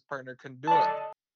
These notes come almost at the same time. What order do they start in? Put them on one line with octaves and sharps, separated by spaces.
A5 D5 A4 D#5